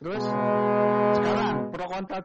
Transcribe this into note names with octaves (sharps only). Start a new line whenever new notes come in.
B2 G#3